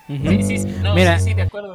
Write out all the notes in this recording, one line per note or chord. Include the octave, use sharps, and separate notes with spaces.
G1
F#2